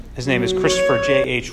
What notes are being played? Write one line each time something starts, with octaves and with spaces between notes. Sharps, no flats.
F#3
C#5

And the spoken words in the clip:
his name is Christopher J. H.